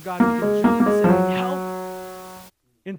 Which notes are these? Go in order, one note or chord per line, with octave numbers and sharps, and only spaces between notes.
A#3
G#3
A#3
A#3
G#3
F3
F#3